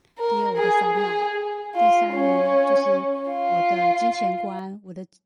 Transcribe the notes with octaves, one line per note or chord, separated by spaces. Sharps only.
A#4
G#4
G#4
F4
C#4
F4